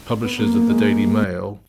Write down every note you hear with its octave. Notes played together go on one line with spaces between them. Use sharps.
B3
A#3
A#3
G#3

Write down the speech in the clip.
publishers of the Daily Mail,